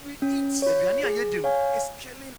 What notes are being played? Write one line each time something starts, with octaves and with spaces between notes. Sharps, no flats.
C#4
F4 C#5
G#4
C#5 F5 G#5